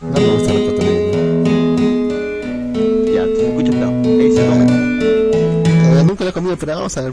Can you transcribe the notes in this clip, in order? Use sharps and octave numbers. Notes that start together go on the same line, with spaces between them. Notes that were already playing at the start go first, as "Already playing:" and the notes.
Already playing: E2
G#3
G#3
G#3
E2
G#3
G#3
D4
B2
A3
A3
B2
B2
A3
B2
D4
A3
E3
E3